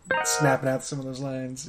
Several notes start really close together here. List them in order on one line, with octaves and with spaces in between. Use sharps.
C5 A#5 D#5 F#5 A#4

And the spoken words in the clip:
snapping out some of those lines.